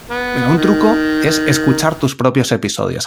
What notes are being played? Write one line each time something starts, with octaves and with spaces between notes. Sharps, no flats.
B3
D#3
D#3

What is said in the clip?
Mira, un truco es escuchar tus propios episodios.